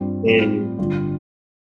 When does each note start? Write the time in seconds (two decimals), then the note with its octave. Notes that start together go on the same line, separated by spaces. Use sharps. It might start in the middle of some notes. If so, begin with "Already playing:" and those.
Already playing: G2 G3 C4 F4
0.26 A2 G3 C4 F4
0.78 G1 G2 D3 G3 F4